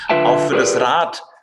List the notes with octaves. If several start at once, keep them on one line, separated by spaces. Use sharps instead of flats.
D3 F4 B4 E5 G5 A5
F4 G4 G#4 A#4 B4 D5